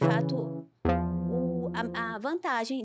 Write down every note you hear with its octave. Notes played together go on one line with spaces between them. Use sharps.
C#3 E3
E2 F3